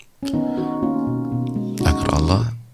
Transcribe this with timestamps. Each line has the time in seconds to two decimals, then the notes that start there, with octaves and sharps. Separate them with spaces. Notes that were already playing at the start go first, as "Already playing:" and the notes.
0.23 C#4
0.34 D#3 B3 D#4
0.58 D#3 D#4 F#4
0.82 A#3 C#4 F4
1.07 B2
1.32 B2
1.56 G#3
1.80 C#3 D#4 F#4
2.05 C#3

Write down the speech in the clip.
Agar Allah